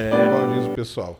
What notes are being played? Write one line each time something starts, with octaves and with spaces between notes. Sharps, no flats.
A2 G3 B3 D4 B4 D5